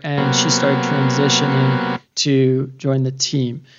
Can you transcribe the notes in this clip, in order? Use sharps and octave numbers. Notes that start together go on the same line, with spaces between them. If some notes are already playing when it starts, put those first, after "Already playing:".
C3 F#3 A#3 B3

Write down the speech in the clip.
and she started transitioning to join the team.